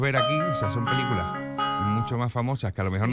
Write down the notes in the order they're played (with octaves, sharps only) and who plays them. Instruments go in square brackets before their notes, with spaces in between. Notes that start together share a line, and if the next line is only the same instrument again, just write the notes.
[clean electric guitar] C#2 D#5
C#4
C#3
F#3 G#4
C#2
C#4
C#2 G#4
C#2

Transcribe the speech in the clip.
ver aquí, o sea, son películas mucho más famosas que a lo mejor Sí.